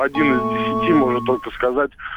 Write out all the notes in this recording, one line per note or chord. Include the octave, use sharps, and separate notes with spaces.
A#2 A3 G#5 C#6